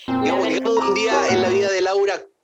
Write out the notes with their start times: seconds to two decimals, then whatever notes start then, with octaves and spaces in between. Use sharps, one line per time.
0.08 A#2 C4
0.77 A#5 D6
1.11 G4 A#4 C#5
1.28 A2 A#3 F#5